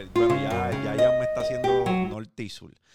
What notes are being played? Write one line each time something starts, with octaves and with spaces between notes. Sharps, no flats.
F4
C#3
F#2
C#3
D#5
D#5
G4
F#3